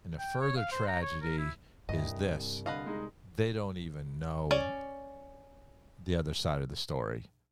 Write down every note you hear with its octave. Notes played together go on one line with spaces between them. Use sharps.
G5
C#5
F5
C5
A#5
C#5
A#4
E4
C2 G2 D#5
D3 B4 D#5 F5
G#3 D#4
C#4 D5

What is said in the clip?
And a further tragedy is this: they don't even know the other side of the story.